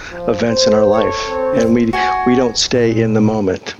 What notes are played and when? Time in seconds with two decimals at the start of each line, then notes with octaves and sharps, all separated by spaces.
0.11 F3
0.48 C5
0.93 A4 C#5
1.28 C4
1.93 F#4 G#5
2.74 A#2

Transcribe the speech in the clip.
events in our life, and we we don't stay in the moment.